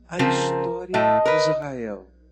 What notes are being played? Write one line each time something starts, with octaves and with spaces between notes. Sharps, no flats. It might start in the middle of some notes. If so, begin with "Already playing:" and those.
C#3 F3 C4 A#4
A2 A3 D#5
A#4 B4